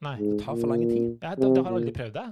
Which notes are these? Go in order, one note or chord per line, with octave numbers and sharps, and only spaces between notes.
G#2
A#2
C3
A#2